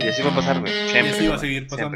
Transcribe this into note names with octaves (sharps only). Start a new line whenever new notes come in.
D#5
F2
G#3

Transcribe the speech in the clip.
Y así va a pasar, güey. Siempre. así va a seguir pasando.